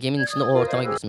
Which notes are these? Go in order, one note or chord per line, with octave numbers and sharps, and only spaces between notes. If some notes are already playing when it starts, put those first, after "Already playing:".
D5 G#6
D#6
F4 A#4
C5 C#5 D#5 F5
G4 G#4 B4 E6